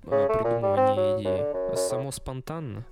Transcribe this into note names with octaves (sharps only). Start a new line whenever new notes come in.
C#3
A3
A#2
G3
C4
F#3
F#2
D3
F#2
F#2
A2